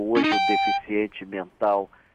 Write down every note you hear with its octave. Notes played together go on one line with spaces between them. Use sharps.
C#4
D#4
G5